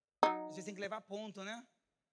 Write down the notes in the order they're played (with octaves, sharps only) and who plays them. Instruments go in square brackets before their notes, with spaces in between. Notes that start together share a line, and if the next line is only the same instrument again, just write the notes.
[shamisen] F#3 D#4